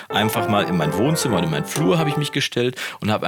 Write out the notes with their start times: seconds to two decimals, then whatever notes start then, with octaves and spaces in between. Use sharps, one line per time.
0.10 C3 A4
0.22 A4
0.34 F3 C4 F4
0.46 F4
0.57 E3 G4
0.69 A4
0.81 G3 A4
0.86 C4
0.93 A4
1.05 F2 C5
1.13 A#4
1.21 A4
1.28 C3 E3 G3 C4 A#4
1.52 G2 A4
1.75 F3 C4 E4 G4
1.99 D3 G4
2.11 A4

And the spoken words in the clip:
Einfach mal in mein Wohnzimmer oder in meinen Flur habe ich mich gestellt und habe